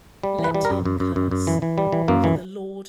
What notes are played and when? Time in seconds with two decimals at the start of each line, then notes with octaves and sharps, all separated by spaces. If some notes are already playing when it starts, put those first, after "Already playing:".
0.23 G3
0.39 E3
0.44 B4
0.54 G3
0.65 A#4
0.70 F#2
0.85 F#2
1.00 F#2
1.16 F#2
1.31 F#2
1.47 E3
1.62 E3
1.78 G3
1.92 E3
2.08 F#2 A#3
2.24 E3